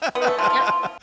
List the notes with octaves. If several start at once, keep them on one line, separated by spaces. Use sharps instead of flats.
B3
A3
F3
F4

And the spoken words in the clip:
Yep.